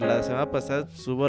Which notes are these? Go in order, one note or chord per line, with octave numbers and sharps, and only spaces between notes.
G#3 C4 C#4 D#5